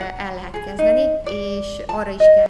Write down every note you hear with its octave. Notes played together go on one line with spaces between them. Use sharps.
F#5
G#4
D#4
D5
A5
D#5